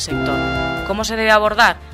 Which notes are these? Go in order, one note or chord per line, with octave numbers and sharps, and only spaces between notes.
A1 C3 E3 F5